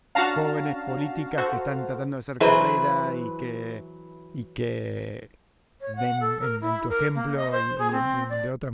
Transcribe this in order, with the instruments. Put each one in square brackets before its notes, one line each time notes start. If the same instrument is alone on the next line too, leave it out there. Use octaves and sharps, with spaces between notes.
[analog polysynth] C#4 D4 F#4 [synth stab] F5 A5 A#5
[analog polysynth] F#4 A4 C5
[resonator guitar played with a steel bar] E3 F#3 E4 G#4 B4 C5
[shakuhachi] C#5
F#5
A4
A#4
E4
A#4
A#3
D#5
C5
G#4
C4
D5